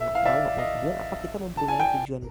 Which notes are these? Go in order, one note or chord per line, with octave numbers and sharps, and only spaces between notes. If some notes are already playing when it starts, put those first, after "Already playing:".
Already playing: E5
F5
D5 E5
D#5 F5
A5
G#5
G5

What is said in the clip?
nggak tahu nggak punya tujuan. Apa kita mempunyai tujuan